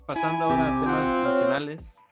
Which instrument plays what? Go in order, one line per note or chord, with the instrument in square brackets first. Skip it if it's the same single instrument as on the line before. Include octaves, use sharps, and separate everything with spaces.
[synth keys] E4 [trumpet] G#5
[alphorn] C3 [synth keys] C4 G4
[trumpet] C4 [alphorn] F4 [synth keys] F#5 G5
[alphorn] C#5 [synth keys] F5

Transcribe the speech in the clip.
pasando ahora a temas nacionales,